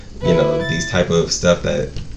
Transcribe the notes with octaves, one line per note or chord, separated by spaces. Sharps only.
E4 B4
A6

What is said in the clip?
you know these type of stuff that